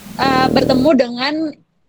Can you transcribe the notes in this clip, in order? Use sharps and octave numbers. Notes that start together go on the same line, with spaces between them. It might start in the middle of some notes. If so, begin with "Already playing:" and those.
D#1